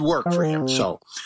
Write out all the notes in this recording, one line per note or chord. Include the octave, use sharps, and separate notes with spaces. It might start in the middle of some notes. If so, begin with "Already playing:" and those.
F3
D#3
C3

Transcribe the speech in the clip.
work for him. So